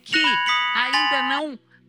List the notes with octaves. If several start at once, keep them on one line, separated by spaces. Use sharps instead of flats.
F#6 A#6 C#7 F7 F#7
B5 G#6
D#6 B6 C#7 F#7
G#5 C6 A6 B6 F7 F#7